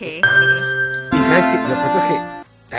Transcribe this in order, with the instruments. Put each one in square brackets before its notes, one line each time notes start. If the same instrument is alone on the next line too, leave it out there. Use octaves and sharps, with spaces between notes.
[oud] C3 [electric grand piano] G6
[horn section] A3 F4 [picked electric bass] C4
[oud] F3 [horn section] D4